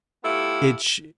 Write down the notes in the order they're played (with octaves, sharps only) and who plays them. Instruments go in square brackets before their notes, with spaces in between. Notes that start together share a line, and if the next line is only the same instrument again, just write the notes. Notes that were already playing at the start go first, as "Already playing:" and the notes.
[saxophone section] A3 B3 E4 F4 G4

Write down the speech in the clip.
it sh-